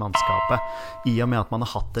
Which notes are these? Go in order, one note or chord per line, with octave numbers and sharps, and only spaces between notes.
E5 A#5 C6 E6